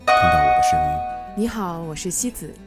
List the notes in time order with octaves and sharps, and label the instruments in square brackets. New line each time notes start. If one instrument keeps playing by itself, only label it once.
[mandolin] D#5 F#5 C#6